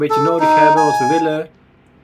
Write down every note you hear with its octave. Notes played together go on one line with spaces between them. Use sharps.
A4
D#4
G#5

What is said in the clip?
beetje nodig hebben, wat we willen.